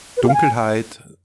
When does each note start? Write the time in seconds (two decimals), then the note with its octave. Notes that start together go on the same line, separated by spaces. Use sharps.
0.17 B4
0.23 G4
0.28 F5
0.34 G#5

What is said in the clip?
Dunkelheit,